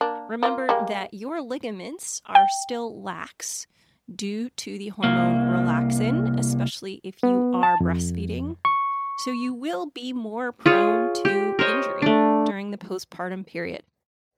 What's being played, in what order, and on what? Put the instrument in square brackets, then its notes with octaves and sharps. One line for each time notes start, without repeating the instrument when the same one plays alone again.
[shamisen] A#3 D4
A#3 F4
G3 G#3 A#3
[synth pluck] G5
[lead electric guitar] C2 A#3
[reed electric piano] B3
A5
F2
C#6
[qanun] F4 G#4 C#5
G4
A#4 C5 C#5 D#5
A3 D4